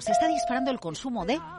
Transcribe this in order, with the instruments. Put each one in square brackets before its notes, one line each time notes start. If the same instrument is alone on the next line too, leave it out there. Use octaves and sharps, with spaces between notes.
[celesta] E5 F5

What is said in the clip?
Se está disparando el consumo de